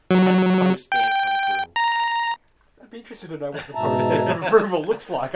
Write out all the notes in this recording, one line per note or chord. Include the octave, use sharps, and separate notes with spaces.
F#3
G5
A#5
G#2 B2 E5 A5 A#5